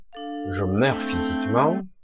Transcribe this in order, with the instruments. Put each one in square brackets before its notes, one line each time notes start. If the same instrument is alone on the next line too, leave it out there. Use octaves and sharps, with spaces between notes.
[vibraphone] D4 A4 F5
[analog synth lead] A3 [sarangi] C4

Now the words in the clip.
Je meurs physiquement,